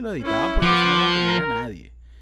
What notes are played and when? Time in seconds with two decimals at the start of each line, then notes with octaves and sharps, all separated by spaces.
0.21 C#4 E4
0.62 F3 B3 F#5 C6 D6
1.25 A#4